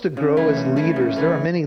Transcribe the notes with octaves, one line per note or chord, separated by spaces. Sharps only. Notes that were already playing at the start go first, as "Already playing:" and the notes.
C#3
E3 A3
C#3
E3 A3
C#3
E3 A3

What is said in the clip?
to grow as leaders. There are many